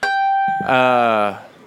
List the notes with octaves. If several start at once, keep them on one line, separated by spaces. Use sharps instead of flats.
G5